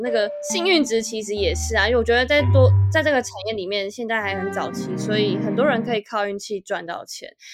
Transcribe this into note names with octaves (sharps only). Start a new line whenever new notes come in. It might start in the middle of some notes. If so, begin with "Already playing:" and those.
D5
A3
D#2
G2
F#2 G4
C3 D#3 G3 G#3 A#3